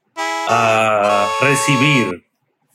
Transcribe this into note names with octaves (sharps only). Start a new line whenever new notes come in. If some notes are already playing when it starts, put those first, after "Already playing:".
E4 G#4
F#4 A4
C5
A4 C#5